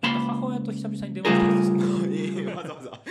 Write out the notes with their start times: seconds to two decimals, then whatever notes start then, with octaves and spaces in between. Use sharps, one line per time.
0.03 C#2 A#3 A5 B5 C6
1.25 C#3 G3 A3 F4 G#4 A#4